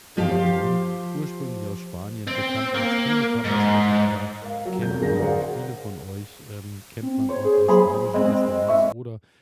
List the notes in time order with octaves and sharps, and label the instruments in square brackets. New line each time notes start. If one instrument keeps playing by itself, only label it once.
[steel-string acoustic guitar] F3 G4 C5 F5
[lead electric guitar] C4
A#3
G#2
[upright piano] A#4 F5
F#3
E1 F2 G6
G#1 D3 F#3 G#4 A#4 A#6
G#4 C5 D5 F5 F#5
[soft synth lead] C4
[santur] C5 [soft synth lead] C#5
[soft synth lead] G#4
[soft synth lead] F#3 [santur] G#4 C5 B5
[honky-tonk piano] G#3 C4
[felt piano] E5 C#6